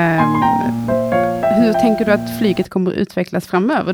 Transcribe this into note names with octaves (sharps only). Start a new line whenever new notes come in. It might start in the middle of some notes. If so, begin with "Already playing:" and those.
A#2 G#5 C6
C6
G5 A#5
A#2
C5 E5
F3 C#5 F5
E5 G5
F3
E5 G5
A#2